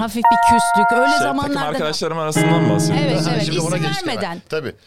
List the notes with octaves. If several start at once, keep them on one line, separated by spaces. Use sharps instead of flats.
F5 A#5
D2 E3 D#4 G#4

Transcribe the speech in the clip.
hafif bir küslük. Öyle Şey, takım zamanlarda arkadaşlarım arasından bahsediyorum. Evet, Ha, evet. Şimdi ona İsim geçtik vermeden. hemen. Tabii.